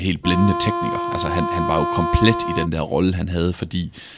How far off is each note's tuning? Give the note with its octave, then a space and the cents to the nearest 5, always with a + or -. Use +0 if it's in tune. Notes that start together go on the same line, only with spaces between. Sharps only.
F4 -15
F4 -15